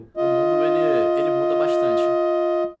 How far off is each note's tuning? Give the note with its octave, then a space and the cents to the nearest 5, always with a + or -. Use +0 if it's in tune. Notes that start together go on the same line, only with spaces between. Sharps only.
F4 +0 D#5 +10